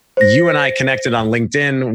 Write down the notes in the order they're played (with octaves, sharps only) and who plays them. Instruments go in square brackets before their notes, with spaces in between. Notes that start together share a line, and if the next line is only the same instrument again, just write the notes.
[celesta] C5 A#6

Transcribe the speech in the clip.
you and I connected on LinkedIn.